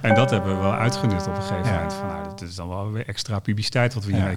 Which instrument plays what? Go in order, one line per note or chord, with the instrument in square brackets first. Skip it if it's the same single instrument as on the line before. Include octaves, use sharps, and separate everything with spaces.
[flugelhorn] G3 [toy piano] C#5 G5